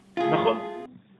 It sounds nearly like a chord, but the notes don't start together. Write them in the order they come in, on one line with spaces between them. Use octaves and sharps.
F4 G#4 A3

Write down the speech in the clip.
נכון?